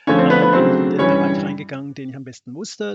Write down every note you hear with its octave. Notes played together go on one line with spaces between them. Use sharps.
D3 F3 A3 C#4 C#5
C4 C5
B3 B4
B3 B4
C#3 F#3 A3 C4 D4 C5
G2 E3 G3 C#4 C#5